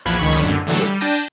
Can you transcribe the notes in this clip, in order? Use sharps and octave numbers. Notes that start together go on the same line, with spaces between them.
A#1 E2 F3 B5 F#6 G#6
C#2 D#3 B5 C#6 G#6
A1 F#2 D3
A2 D3 E3 F#3 A3
G3
D4 G5 A5 G6 A#6 D#7